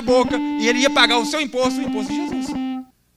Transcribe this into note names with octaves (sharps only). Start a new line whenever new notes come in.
C4
C4
D4
C4
C4
D4
C4
D4
C4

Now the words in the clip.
boca e ele ia pagar o seu imposto, o imposto de Jesus.